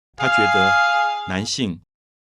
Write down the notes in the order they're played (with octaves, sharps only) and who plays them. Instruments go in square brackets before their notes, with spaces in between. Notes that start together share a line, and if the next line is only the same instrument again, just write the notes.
[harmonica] G#4 F5